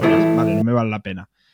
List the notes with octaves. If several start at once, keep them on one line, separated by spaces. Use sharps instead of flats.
A2 E3 A3 E4